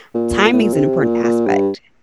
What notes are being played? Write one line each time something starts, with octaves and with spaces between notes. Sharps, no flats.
A#2
A#2
A2
A#2
C3
A#2
A#2
G2